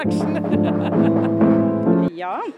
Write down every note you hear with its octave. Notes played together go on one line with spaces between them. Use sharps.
G#2 F3 A3 D4 F4
G#2 F3 A3 D4 F4
A2 E3 G#3 C4 E4
A2 E3 G#3 C4 E4
F3 A3 C#4 F4